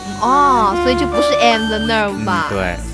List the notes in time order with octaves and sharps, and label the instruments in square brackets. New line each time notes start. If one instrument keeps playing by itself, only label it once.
[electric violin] F#4
F4
D5
G6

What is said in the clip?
哦，所以就不是 and the nerve 嗯吧？，对